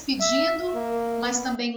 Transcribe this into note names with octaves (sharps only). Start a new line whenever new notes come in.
E5
A#3
B3